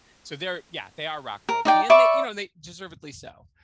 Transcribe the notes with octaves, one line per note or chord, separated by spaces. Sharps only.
A#4
D#4 D5 G5
D5 E5 B5 C#6